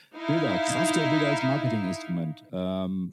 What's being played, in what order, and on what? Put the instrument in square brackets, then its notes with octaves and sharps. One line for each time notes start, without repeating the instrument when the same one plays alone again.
[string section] D#4 E4 F5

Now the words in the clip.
Bilder, Kraft der Bilder als Marketinginstrument. Ähm, mhm.